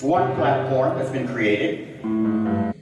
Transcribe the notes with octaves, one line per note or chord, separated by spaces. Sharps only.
C3
C3
A2
G#2
G2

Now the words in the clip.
one platform that's been created